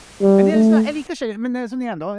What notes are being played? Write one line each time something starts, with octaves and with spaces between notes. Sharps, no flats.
G3
A3